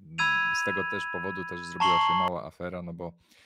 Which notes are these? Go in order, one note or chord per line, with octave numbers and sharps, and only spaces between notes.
B5 E6 G#6 D#7 F7
A5 A#5 C#6 C7 F#7 G7